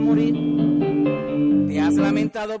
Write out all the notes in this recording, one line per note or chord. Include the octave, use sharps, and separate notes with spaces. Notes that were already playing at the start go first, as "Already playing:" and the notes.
Already playing: D3
E2
D3
E2 A3
D3 G4
D2 C5
D3
G2
D3
E2 C5